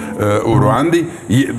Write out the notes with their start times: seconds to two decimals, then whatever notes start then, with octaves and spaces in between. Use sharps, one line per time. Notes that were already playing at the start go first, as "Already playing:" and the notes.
Already playing: F3 A3 C4 D4 F4 B4
0.52 C3 A3 C4 E4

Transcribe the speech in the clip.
e, u Ruandi,